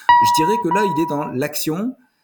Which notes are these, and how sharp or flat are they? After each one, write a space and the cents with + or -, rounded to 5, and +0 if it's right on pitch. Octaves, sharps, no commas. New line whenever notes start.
B5 -45
B5 -30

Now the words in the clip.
je dirais que là, il est dans l'action